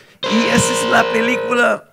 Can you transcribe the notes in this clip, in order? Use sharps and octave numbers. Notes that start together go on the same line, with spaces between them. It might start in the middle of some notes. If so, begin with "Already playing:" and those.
A#4 C5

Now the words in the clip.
Y esa es la película